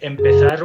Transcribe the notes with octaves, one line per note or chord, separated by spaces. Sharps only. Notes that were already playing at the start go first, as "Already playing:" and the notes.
F#2 C#3 G#4